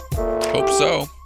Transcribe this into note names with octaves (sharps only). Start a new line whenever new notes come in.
A#2 A3
G4